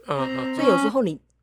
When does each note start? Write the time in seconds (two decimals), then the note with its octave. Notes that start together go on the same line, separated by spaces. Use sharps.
0.16 C4 A#5
0.58 C#4